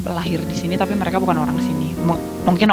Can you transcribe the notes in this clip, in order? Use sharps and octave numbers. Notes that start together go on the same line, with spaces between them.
F3
A3 C#4
F3
A3 C#4
B2
F#3 B3
B2
F#3 B3
C3
F3 A#3 D#4 F#4
C3
F3 A#3 D#4 F#4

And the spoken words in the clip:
lahir di sini tapi mereka bukan orang sini M- mungkin